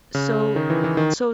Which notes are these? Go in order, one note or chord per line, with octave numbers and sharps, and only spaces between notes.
C#3
D#3
E3
E3
D#3